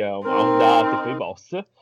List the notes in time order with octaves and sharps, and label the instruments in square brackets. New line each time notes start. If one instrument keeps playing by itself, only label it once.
[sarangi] C4 [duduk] D#4 [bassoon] A#4